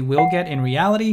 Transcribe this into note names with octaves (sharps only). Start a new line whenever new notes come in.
F#5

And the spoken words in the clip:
will get in reality.